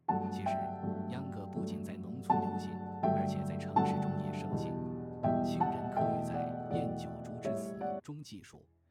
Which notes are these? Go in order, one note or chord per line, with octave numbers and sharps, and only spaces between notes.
G2 F#3 A3 F#5 A5
E5 G5
G2 F#3 A3
G2 F#3 A3
G2 F#3 A3 F#5 A5
G2 D3 F#3 A3 E5 G5
G2 D3 F#3 A3 F#5 A5
E2 B2 G3
E2 B2 G3 E5 G5
F#5 A5
E2 B2 A3 E5 G5
D5 F#5
E2 B2 A3 D5 F#5
A2 G3 C#5 E5
D5 F#5